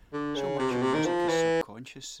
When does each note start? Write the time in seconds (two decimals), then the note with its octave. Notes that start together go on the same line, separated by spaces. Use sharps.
0.13 D3
0.36 C#3
0.59 C3
0.71 B2
0.82 C3
0.94 D#3
1.05 F3
1.28 E3